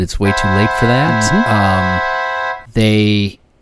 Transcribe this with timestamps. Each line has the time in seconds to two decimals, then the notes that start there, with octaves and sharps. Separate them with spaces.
0.25 C5 E5 F#5 G#5 B5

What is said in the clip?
it's way too late for that. Mm-hmm. Um, they,